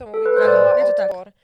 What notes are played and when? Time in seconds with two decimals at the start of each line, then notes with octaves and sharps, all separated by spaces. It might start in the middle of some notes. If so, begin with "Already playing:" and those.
0.14 A4
0.26 B4
0.37 C5
0.48 D5